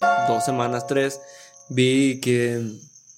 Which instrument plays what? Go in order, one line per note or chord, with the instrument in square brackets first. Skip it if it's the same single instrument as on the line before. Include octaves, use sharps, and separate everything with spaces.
[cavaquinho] C#5 F5 A5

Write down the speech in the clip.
dos semanas, tres, vi que